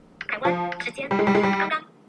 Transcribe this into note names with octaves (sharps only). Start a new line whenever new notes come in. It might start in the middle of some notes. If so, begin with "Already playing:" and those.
F3
G3
G#3
G3
G#3
G3